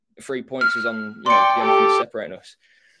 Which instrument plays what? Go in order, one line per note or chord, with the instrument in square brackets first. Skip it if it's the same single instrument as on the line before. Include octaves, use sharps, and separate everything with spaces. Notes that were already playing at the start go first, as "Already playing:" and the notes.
[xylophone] F6
[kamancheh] D5 G5 [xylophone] C6 C#7
[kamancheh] G4 A4